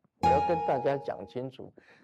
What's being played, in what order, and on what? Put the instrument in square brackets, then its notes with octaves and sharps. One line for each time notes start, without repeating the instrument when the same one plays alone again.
[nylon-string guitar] A#4 G#5